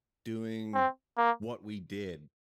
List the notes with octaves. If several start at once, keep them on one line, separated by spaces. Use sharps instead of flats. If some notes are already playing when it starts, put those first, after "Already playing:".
C4
A#3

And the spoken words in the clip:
Doing what we did